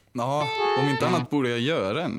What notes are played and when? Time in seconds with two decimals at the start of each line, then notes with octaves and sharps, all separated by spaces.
0.41 A4
0.57 F#4 G#4
1.00 B2 F#4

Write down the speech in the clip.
Ja, om inte annat borde jag göra en.